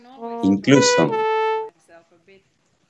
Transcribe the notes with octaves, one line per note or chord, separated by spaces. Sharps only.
A#3
B4
A4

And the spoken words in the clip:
Incluso